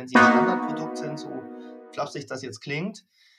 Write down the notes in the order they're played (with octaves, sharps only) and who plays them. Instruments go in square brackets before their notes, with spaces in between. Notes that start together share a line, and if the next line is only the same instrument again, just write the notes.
[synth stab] A#3 B3 D#4 F#4 B4